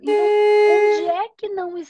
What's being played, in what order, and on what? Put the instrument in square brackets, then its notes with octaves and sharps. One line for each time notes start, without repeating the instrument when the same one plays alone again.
[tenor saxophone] G#4